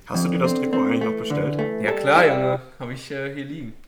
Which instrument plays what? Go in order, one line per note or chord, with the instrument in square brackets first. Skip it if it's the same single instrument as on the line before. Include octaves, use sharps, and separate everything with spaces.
[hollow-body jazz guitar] F2 [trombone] D3
[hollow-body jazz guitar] C4
C4
[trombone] E3 [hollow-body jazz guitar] A3
[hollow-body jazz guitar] D3
A3
[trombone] G3 [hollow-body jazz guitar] A4
[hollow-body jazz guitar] E4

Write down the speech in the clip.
Hast du dir das Trikot eigentlich noch bestellt? Ja klar, Junge, habe ich äh, hier liegen.